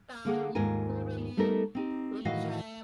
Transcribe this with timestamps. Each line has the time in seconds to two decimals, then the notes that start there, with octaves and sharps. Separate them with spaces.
0.25 D3 A#3 G#4 F#5
0.55 D#2 G#2 F4 A#4 G#5
1.37 G3 A3 B3 D#4 A4 A#4
1.75 C4 D#4 G4
2.25 A2 D#3 E3 F#4 D#5 F5